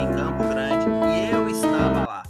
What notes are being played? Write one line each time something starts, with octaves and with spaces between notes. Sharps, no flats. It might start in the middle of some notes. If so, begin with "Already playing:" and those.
Already playing: C2 B3 C#4
F4
A3 E4
E4
A3
E4
A3 E4
D#4
C2